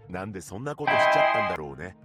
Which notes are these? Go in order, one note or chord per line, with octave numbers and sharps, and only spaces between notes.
E4 D#5 G5 G#5 C6